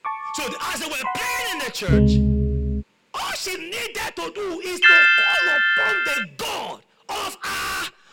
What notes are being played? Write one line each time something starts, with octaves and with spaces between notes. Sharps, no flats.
A5 C#6 D6
F#5 B5 C6
C#2 C3 G#3
F6 G6 A6 C7 E7 G7